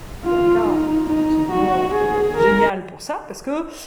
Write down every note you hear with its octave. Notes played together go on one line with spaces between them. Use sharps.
F4
D#4
D#4
F#4
G#4
A#4